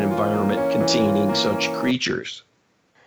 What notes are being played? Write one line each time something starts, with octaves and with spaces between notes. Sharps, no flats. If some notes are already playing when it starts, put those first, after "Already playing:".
Already playing: E3 A#3 C#4 F4
F4
A#3
C#4
E3
F4
A#3
C#4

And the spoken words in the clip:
environment containing such creatures.